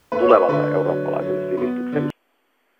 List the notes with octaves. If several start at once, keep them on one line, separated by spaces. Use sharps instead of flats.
A3 B4
C#5
B4
D3 B4
F#3
F#3
B3
D3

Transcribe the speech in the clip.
tulevalle eurooppalaiselle sivistykselle.